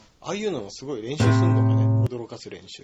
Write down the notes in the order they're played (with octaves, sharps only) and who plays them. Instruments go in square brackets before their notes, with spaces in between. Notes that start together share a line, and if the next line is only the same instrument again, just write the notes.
[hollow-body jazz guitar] A2 C3